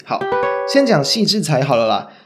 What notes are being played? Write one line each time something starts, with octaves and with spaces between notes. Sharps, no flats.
G4
B4
C#5